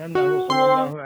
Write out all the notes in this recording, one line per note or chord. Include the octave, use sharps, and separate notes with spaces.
F#4
C4 C6